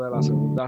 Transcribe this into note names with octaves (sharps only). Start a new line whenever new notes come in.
D3 F#3 A3